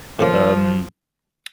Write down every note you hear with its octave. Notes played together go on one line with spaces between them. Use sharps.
A2 C#3 F3 A#3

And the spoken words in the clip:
Ähm,